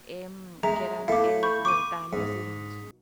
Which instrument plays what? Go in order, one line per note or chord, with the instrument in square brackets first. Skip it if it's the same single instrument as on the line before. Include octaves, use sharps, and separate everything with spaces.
[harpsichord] G#3 [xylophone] E5 A#5
[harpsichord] A3 E4 [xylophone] F5 D6
[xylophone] B5 C#6 G6
[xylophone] C#6 D#7 [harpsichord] D6
[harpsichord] G#2